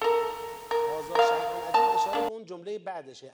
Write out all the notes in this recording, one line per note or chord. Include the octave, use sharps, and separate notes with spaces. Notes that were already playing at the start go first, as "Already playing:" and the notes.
A4 A#4
A#4
A#4 F5
A#4 A5
A#3 D4